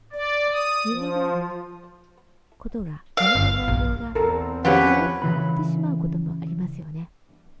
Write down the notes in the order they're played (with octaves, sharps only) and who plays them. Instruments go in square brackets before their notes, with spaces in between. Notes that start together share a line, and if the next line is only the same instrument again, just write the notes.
[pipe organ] D5
D#6
F3
[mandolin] F5
[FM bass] G1
A#1
[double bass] E2 C4 [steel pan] A4 A#4
[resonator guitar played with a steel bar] F3 C#4 C#5 [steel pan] G4 F#5 [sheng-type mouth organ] B4
[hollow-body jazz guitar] C#3 E3 B5